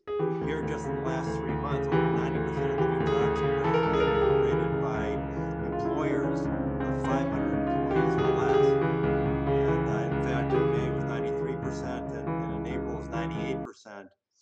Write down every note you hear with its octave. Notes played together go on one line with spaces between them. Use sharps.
G#4
E3 G4
D2
D2
C#3
E3
D2
D2
C#3
E3 G4
D2
D2
C#3
E3 G4
D2
G#4
D2
G#4
C#3
E3 A4
A#4
A4
C#2
G#4
A#4
C#2 A4
G#4
G4
C#3
E3
C#2
C#2
C#3
E3
C#2
F4
C#2
E4
C#3 D#4
D4
E3 C#4
C#2
C4
C#2
C4
C#3
C4
E3 C#4
C#2
D#4
C#2
F4
C#3
G4
E3 F#4
C#2 G#4
G4
C#2
G4
G#4
C#3
E3
C#2
C#2
C#3
E3
C#2
C#2
C#3
G4
E3 G#4
C#2
C#2
C#3
E3
C#2
C#2
C#3
E3
C#2
C#2
C#3
E3
C#2